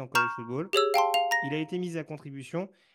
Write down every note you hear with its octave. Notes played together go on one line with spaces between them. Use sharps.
A#5 C#6 F6 G6 E7
G4 G#4 C#5 E6
F5 G5 A5 C6
F5 F7
A#5 A#6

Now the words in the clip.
en college football, il a été mis à contribution.